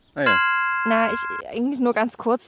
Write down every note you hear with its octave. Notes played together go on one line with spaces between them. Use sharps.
C6 F6 G#6 C7 E7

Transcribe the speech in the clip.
Ah ja. Na, ich eigentlich nur ganz kurz.